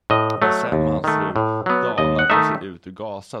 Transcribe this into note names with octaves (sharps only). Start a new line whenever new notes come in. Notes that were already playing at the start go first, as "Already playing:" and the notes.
A2 D#5
F#3 A3
D#2
D#3 A3
A2
F#3 B3
D#2 D#5
F#5
D#3 A3 D#4 E5